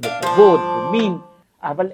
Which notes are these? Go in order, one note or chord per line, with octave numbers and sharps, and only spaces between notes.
D4 F5
F3 D4